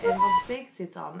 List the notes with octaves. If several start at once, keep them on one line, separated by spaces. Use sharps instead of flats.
A#4
F5
B5